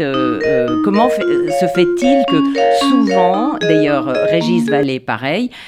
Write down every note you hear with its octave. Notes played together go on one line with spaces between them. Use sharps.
D#4
A#4 D#5
D#4
A#4 D#5
F4
C#5 F5
F4
C#5 F5
C#4
A#4 C#5 F5
C#4
A#4 C#5 F5
D#4
G#4 D#5
D#4
G#4 D#5
A#3
G#4